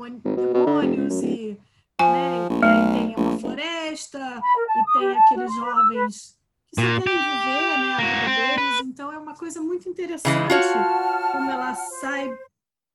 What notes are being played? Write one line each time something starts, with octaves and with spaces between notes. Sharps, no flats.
G#1
B2
B2
D3
F1
C#2
F#2
D1
F3 G#5
A#1
B1 A3
A#1
F#1
B5
A#4
A5
D#6
G4
A5
F#4
C6
B4
E6
B4
A#2
G4
A#3 F#4
C4
B4
C#3 E3 G#3
F4 F#4 C#5 F#5 A5 F6
C5